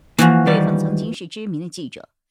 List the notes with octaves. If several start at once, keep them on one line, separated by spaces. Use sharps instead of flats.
E3 F3 A#3 F#4
D#3 G3 D5